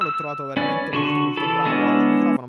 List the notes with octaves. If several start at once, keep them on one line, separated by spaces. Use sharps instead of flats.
E6
C#4 B4 D5
D3 F#4 C#6
E3 E4 A4
G#3 B3 C#4 D4 E4